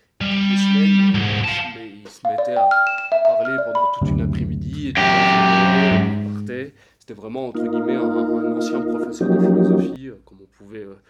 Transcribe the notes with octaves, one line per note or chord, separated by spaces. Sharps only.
G3
C2 G#2
F5 A5
F5
D5
G5
F6
E7
E7
E5
E5
F6
D5
B5
F#1 D2 C3
F#2 G4
G#2
A#3 D#4 F4
F3 F#3 A#3 C#4 D#4 G4